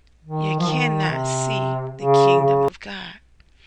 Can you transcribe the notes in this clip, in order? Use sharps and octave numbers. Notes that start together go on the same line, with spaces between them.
D#3
F3
D#3
C3
C#3
C#3